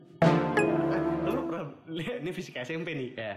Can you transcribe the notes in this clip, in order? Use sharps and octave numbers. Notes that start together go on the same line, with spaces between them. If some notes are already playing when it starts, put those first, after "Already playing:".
D#2 D3 E3 F3 A5
E4 G#4 D#7